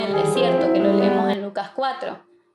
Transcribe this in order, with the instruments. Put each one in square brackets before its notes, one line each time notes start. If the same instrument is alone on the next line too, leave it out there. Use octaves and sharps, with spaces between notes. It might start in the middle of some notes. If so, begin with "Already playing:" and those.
Already playing: [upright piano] G3
[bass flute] D3
[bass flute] D#3 [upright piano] G#4
[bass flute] F#3
[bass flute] F3 [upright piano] C4
[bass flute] F#3 [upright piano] E4
[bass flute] G3 [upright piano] G#3
[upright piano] B3
[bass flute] G3